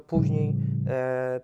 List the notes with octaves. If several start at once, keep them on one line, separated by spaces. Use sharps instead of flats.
A2 C#3 F3 G3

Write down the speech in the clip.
później e,